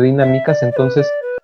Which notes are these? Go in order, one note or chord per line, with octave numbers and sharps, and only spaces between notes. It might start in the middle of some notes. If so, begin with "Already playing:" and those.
E5
D5
D5
B4
D5
B4